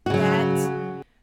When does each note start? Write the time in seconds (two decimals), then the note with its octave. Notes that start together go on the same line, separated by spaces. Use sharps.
0.06 F#4
0.10 C#3
0.14 F#3